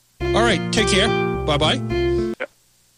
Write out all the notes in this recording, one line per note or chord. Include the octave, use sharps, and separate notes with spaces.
C2 F4
A#2 F3 F4
C2 G4
A#2 F3
C2
A#2 A3
C2 F4
A3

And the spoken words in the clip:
All right. Take care. Bye bye.